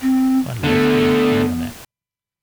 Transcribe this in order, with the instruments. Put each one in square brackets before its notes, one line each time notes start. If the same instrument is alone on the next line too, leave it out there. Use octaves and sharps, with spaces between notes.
[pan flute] C4
[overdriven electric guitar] D3 A3 [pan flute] B3